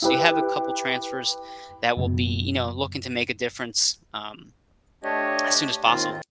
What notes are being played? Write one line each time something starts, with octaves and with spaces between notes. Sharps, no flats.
E4 G4 B4
F#1 B2
A3 D4 G4 C#5 D#5
D#2 D#3 C4 F4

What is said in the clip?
So you have a couple transfers that will be, you know, looking to make a difference um, as soon as possible.